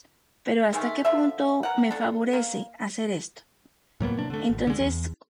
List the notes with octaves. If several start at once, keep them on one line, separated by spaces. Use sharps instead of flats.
D#3 G#3 A3
D3 F3 E5
A#4 F#5
D4 A4
A#3
A2 F#3 A#3 B3
C3 D4
D3 A3
G#1
D3 G#3
E2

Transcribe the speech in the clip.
pero hasta qué punto me favorece hacer esto. Entonces,